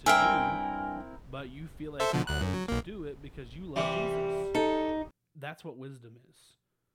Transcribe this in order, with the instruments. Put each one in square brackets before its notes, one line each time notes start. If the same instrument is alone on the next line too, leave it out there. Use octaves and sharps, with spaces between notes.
[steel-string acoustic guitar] G2 G5 [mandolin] C4 E4 A#4 [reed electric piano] G#5
[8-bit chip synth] A4 C5 E5
B2 D3 F3
D2 F#6
F#2
F#3
B1 A#3
[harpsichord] C3 E3 [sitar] G3
[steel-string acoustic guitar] D#4 [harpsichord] A4